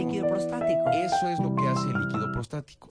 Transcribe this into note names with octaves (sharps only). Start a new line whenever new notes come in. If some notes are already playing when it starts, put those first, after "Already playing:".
Already playing: E3 B3
D5
E5
F5
G5
C3 E3 G3 C4
C6
E6
F6
E6